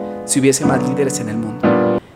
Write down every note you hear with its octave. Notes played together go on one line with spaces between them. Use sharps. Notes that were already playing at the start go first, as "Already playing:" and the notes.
Already playing: G#3 B3 D4 F4
D3 F#3 B3
A#2 G3 B3 D4